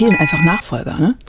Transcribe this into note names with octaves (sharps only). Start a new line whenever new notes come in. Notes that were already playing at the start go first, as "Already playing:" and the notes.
Already playing: G#5 B5 F6
B6 D#7
B6 D#7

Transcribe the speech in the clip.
es fehlen einfach Nachfolger, ne?